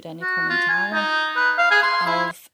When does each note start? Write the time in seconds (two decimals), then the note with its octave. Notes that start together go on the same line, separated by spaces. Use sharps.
0.21 F#4
0.49 F4
0.69 G#5
0.92 D#4
1.36 B4
1.58 F5
1.71 G#4
1.83 C6
2.06 E4